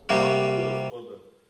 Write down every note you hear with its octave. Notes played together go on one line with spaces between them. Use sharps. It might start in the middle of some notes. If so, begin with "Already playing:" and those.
C3 G3 A#3 F#4